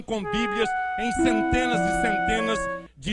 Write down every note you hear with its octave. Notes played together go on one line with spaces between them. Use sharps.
G#4
F#5
C4 E4
F3 D5
C#5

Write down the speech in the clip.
com Bíblias em centenas e centenas de